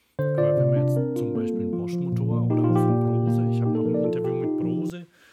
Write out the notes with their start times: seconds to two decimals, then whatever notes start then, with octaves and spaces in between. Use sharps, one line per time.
0.19 D3 C5
0.38 F4 D5
0.57 C3
0.76 D4
0.96 C4 A#4
1.16 F4
1.35 A#3 A4
1.54 G3
1.73 F3 F4
1.93 F3
2.12 A#2
2.32 A#2
2.50 D#4 G4
2.64 F4
2.69 F3
2.76 G4
2.89 A#2
3.08 A#2
3.28 A#3
3.47 A#3
3.66 D#4 G4
3.75 A4
3.85 F3 A#4
3.94 D5
4.04 F4 A4
4.24 F4 G4
4.44 D#4
4.63 F3